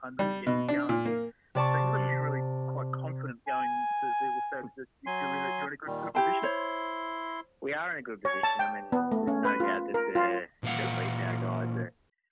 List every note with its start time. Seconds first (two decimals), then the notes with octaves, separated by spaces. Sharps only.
0.19 G3
0.47 B2
0.68 D4
0.89 A#2
1.05 A#3
1.55 C3 D5 A5 C#6
3.48 G#5
5.06 F#3 G#5 C6
5.86 A#2 D#3 G3
6.15 E4 G4 G5 A5 C6
6.43 C5 C#5
8.25 C#5
8.43 A5
8.59 G5
8.92 B3
9.12 A3
9.27 C#4
9.45 B4
9.60 F4
9.94 A#4
10.15 F4
10.63 A#2 E3 A#3 F5 F#5